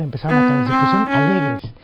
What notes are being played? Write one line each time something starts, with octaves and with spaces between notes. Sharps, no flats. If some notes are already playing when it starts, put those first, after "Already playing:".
B3
C4
C#4